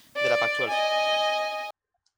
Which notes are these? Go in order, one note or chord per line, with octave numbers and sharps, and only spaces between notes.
D5
D#5 G#5